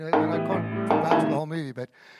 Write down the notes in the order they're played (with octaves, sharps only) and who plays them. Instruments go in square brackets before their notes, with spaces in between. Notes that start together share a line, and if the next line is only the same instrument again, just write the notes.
[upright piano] A2 [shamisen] D#3
[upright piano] E3 B3 E4 G4
A1
A2 G3
[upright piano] E2 [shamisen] D#3
[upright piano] C3 D#3 A3 [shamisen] E3